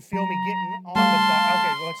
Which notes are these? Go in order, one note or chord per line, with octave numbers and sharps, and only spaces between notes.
F#3 A#5
G3 A3 F5 A5 C6 F6